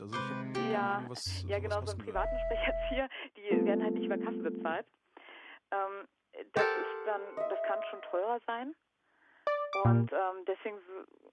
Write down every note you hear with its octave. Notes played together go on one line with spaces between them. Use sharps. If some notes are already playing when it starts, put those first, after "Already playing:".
C3 D#3 G#3 B4 C5 D6
A#3 G4
F#2
E1 E5
G3 A3 B3 C4 F4 A4
G4 A4 A#4 C5 F#5
D#5 E5
D5
D6
A#2